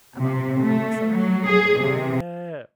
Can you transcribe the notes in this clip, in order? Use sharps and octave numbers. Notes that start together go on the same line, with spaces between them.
C3
A3
F#3
G#4
C3